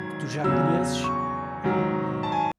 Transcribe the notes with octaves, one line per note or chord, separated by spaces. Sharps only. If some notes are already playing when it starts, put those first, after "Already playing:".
Already playing: G#2 D#3 F#3 G#6
E2 C#3 F#3 E6
C#6
G#2 D#3 F#3
A5
G#5